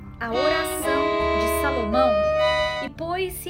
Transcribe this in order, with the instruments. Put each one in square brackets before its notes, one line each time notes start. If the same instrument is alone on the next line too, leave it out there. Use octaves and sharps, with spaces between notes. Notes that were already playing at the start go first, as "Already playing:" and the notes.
[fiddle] D#4 F#4
G#3 E4
[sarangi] D#5
[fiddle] F#5 B5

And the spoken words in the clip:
a oração de Salomão. E pôs-se